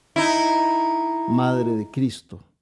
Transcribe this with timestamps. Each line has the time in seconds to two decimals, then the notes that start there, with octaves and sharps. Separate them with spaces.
0.16 D#4 E4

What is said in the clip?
Madre de Cristo,